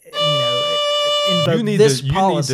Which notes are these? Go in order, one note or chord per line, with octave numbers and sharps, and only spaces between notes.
D5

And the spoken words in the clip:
you know, invoke You need this to- you need to policy.